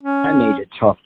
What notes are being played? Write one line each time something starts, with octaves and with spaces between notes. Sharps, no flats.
C#4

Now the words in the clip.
that made it tough